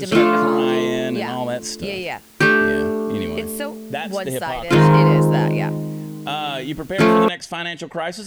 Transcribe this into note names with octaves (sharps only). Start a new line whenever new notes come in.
A3 D4 F4 A4
A3 D4 G4
D#3 G#3 C4 F4
F3 A3 C#4 F4